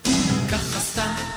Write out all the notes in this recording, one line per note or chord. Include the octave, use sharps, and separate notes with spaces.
C4
F3
D#4
F3
C3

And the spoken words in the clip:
ככה סתם,